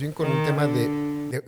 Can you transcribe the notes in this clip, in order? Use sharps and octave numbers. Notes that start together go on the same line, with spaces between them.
D#3
D3